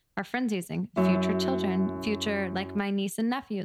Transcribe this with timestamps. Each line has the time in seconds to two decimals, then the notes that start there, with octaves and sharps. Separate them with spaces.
0.96 F#2 E4